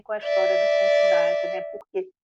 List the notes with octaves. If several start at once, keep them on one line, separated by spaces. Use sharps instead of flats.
D5 E5